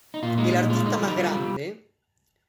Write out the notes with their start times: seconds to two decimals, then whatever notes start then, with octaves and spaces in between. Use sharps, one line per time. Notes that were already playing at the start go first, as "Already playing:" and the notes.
0.14 D#4
0.22 A#2 F4
0.38 G#3 D#4
0.53 A#2 D#4
0.70 G#3 F4
0.85 D3 D#4
0.96 F4
1.02 G3
1.07 D#4
1.17 D3 F4
1.34 G3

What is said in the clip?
el artista más grande